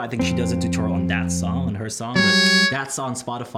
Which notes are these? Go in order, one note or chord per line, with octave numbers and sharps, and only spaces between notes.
F2 C4
F#3 G3 C#5